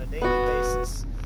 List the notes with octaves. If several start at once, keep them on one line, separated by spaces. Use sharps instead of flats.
B3 F#4